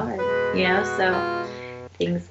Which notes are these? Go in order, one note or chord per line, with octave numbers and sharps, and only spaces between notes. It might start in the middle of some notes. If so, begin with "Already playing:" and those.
B2 G#3 B4
F#4
F4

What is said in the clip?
power. You know, so things